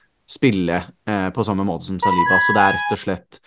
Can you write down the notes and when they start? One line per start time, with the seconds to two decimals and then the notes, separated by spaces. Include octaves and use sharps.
2.03 B5
2.26 G#6
2.56 G#5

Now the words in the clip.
spille på samme måte som Saliba. Så det er rett og slett